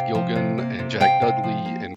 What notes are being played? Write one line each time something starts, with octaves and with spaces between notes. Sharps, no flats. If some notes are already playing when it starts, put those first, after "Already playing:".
Already playing: C3 F5 G5
F3
C3
A#3
C3
C3 F5 G5
C3
F3
A#3